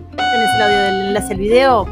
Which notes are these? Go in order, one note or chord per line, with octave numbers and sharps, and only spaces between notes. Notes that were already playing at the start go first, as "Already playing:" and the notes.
F#5